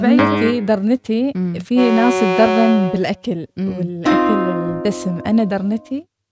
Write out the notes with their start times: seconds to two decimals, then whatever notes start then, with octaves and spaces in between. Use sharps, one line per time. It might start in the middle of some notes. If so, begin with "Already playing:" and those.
0.19 G#2
1.77 F#3
4.06 C4 D#4 F4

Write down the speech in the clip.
بعيدة؟ درنتي درنتي. في ناس تدرن بالأكل والأكل الدسم. أنا درنتي